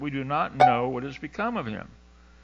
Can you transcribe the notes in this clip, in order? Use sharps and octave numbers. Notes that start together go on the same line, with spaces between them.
D5 F#5 G5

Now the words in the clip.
we do not know what has become of him.